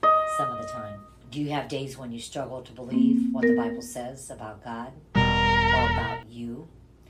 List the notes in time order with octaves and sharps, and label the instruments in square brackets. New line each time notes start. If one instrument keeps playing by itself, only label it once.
[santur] D#5
[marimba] A#3 C4
B3 A#4 A#6
[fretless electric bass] E1 B2 G3 [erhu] A#4